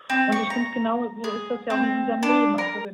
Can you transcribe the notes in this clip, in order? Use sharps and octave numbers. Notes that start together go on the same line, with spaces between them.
C4
C#6
A#5
G#4
C4
D4
A#4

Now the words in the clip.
Und ich finde, genau so ist das ja auch in unserem Leben, auch wo wir